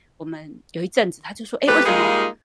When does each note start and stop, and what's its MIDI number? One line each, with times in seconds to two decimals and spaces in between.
1.68 1.84 53
1.68 1.84 57
1.68 1.84 67
1.68 1.84 71
1.85 2.27 55
1.85 2.27 56
1.85 2.27 58
1.85 2.27 63
1.85 2.27 65
1.85 2.27 68